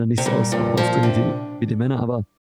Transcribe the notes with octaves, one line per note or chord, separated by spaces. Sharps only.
C3
A#2 G3
G2 A#2
A#2 F3
C3 D4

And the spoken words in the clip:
ja nicht so aus, aufdringlich wie, wie die Männer, aber